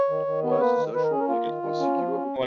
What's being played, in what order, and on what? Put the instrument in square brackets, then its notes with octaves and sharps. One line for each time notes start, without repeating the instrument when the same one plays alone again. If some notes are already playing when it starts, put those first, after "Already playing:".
Already playing: [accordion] C#5
D#3
D#3
B3
C#5
A#3 B4
D#3
D#3 B4
A#4
C#4 G#4
A#4
A#3 F4
D#3
D#3
C#4
F3
C#4